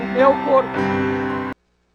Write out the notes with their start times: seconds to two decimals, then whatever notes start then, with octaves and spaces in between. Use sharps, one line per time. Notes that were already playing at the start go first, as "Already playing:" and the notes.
Already playing: C2 C3 G3 C4
0.19 A5
0.74 G1 G2 G3 C4
1.30 C6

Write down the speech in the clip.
o meu corpo,